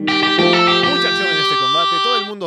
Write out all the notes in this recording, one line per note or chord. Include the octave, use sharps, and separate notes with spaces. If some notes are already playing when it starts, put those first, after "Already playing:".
Already playing: D#3 G3
G4
G4
F3 A3 G4
A4
G4
G4